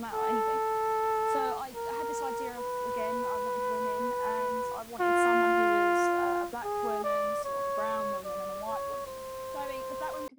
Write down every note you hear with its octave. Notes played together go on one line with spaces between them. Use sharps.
A4
A#4
B4
F4
G#4
D5
C#5
D5
C#5
C5